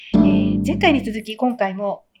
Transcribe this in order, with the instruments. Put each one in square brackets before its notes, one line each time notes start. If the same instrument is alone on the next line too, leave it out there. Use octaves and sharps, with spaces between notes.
[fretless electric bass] G#1 G3 A3 D4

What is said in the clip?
えー前回に続き今回も